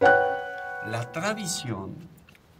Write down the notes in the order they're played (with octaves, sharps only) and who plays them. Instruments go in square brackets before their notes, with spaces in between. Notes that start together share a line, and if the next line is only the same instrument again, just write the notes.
[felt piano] B4 C#5 F#5 G5 F#6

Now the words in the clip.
La tradición